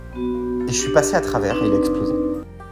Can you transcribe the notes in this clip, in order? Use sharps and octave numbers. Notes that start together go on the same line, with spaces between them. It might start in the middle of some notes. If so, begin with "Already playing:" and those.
B3 F#4
D4 G4
C4 D4 D#4 B4 D5 D#6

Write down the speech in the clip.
Et je suis passé à travers il a explosé.